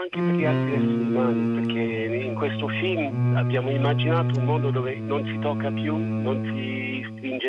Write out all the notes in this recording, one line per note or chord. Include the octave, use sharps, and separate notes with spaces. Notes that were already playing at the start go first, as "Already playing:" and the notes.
F3
C3
A#2
A2
B2
B2
A2